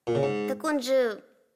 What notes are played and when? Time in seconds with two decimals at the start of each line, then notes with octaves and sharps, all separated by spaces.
0.07 A#2
0.15 C#3
0.23 G#2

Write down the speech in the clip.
Так он же